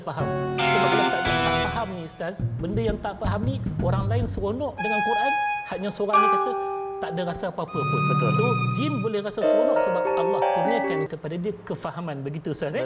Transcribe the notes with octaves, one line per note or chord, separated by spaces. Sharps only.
C#3 A3 C4 F#4 C#5
C3 F5
F4 F#5
D#1 E3 B3 E4
A#2
E4
A#2
F4
G2
A#2
D#3
E1
G#2
F#2
F#2
G#5
G4 G#5 F#6
B2 D3 F#3 D#6
D#4 A#4 C5 C#5 D#5 E5
C5 D5 F5 A#5 F6
G4 C5 A5 A#5
C#5 D5 F5 G5 G#5 A#5
C#4 B6
G4